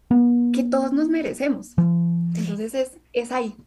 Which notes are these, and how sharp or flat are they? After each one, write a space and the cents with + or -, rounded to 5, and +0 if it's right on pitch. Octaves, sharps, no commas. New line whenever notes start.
B3 -45
F3 -40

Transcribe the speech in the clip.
que todos nos merecemos. Entonces es, es, ahí.